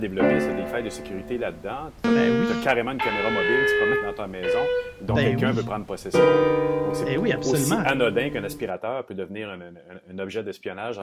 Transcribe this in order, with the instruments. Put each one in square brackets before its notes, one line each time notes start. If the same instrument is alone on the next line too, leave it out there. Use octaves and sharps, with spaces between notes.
[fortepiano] D2 C4 D4 D5
[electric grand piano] A#3
[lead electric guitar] G#4 A5
B4
[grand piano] A#2
[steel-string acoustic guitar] D3 D#4 G4 A#4 B4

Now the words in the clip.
développé, c'est des failles de sécurité là-dedans. T'as Ben oui. as carrément une caméra mobile qui se promène dans ta maison, et dont Ben quelqu'un oui. peut prendre possession. Là. Donc c'est oui, aussi anodin qu'un aspirateur peut devenir un, un- un objet d'espionnage dans